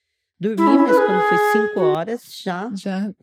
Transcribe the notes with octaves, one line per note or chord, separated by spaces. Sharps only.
E4
C#4
E4
B4
G#4
F#4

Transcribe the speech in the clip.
Dormi, mas quando foi cinco horas já, Já.